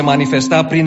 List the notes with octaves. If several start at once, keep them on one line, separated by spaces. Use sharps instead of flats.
C4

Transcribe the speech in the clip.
manifesta prin